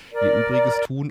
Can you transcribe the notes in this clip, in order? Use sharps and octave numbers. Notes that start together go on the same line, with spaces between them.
A#4 D5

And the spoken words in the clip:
ihr Übriges tun.